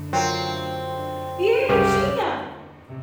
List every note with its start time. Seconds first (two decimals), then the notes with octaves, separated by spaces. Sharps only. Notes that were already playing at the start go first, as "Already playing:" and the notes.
0.13 F#3 C4 F4 A#4
1.69 C2 F#2 C#3 G3 G4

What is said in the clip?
E ele tinha